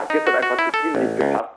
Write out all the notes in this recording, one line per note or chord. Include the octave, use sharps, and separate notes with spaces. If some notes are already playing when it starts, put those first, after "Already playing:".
D#4
F#4
F#4
E4
A4
A1
C#2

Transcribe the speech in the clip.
hat gestern einfach zu viel nicht gepasst,